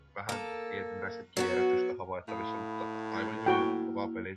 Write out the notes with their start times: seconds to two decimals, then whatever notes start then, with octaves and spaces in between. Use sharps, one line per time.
0.29 A#3 A4
1.37 F#3 B3 F#4
2.28 A2 F5 B5 D#6
3.46 A#3 E4 F#4 G5